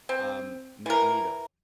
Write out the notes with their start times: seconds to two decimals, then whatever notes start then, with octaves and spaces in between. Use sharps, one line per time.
0.09 C4
0.86 E3 A#4